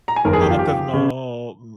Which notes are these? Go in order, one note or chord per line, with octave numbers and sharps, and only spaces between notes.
A#5
G#5
G1 F2 D#3 A#4
G#4
G4
F4
G4
C#3